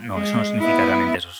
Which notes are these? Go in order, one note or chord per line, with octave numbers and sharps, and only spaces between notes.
G#3
B3 E4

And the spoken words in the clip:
No, eso no significa realmente eso.